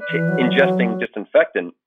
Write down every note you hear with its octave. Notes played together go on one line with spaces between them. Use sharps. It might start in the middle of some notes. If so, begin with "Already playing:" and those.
Already playing: B4 D5
E3
F#3
F#3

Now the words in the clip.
t- ingesting disinfectant.